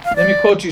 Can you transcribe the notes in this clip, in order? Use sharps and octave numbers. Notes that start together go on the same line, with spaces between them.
F5
D5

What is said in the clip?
let me quote you.